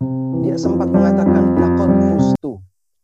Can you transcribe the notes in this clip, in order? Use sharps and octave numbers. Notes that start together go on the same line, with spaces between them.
C3
E3
F2
G3
F2
F2
G3
C3